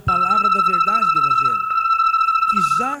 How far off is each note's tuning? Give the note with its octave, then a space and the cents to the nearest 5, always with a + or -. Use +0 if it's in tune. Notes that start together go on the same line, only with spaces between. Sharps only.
E6 +5
E6 +5